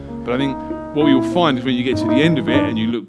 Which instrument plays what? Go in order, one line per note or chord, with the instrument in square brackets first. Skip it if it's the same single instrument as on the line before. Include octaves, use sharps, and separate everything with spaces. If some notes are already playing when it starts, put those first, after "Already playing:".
Already playing: [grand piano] C#2 C#3
A#3
D#4
D#4
[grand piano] A#2 [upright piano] E4
[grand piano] C4
A#2
[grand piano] G#2 [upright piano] D#4
[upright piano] E4
D#4
[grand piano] E3 [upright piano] D#4
[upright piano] D#4
[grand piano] G#2 [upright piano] D4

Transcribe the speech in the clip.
But I think what you'll find is when you get to the end of it and you look